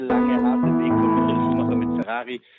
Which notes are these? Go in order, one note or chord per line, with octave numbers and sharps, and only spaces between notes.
B3
B3
E3
A2
B3
E3
B3